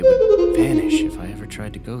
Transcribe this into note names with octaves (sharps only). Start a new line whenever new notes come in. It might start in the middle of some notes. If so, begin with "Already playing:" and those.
C5
B4
A4
G#4
F4
E4
D#4
D#4